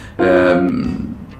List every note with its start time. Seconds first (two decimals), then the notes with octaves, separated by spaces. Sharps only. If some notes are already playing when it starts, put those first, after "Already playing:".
0.19 F4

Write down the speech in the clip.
ehm,